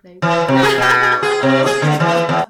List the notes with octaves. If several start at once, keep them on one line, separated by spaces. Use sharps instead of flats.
E3
C3
G#4
B2
G#4
C3
G#4
D3
E3
E2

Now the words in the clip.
leuk.